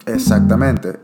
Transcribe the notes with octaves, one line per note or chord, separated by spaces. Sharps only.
C4
F2 D3 G3 A#3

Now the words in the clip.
Exactamente.